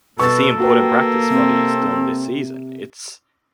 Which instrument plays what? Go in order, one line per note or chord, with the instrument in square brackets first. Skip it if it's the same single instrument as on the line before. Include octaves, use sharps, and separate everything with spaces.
[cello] B2 [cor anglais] A4 [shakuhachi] B4 [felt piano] C#6 A6
[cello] A#3 [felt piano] F#4 B4 [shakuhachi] G5
[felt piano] C3 [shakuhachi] C4